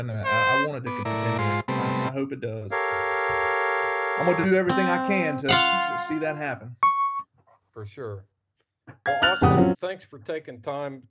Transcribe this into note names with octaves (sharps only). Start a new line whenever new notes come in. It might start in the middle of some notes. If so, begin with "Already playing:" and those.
C5
B3 D6
A2 E4 A#4 D5
G#2 F4 C5 C6
C3 G3 A3 B3 C4
G4 A4 A#4 C#5 F5
C4
F4 F5 F#5
C#6
F5 G#6
F6 F#6 A6 F7
F#1 F2 A2 G4 F#5 D#6
F#3 C4 C#4 F4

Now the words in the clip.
and I, I want it to continue. I, I hope it does. I'm going to do everything I can to see that happen. for sure. Well, Austin, thanks for taking time.